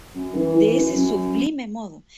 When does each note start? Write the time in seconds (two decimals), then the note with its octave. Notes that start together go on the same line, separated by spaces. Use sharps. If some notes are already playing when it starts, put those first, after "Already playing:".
0.15 F#2
0.35 E3
0.56 E3
0.76 F#2
0.97 F#2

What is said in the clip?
de ese sublime modo.